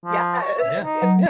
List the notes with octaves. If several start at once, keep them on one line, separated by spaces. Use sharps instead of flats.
F3
C#5
E5
D#4
F#3